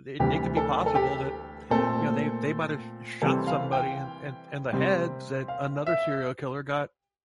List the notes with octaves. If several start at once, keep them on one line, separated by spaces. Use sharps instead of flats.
D2 C3 E3 G3 G4
A4
A4
G4
A#2 A3 C4 A4
C3 E3 G3 C4 A4
F5
G5
C3 G3 C4
F5
E5